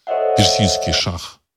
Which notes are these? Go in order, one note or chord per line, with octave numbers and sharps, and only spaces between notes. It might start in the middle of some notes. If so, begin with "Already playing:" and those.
A4 C5 C#5 D#5 E5 F#5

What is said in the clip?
персидский шах